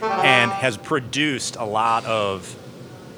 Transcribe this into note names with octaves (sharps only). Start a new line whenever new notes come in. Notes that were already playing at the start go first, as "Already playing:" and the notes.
A3
G3
F#3
G3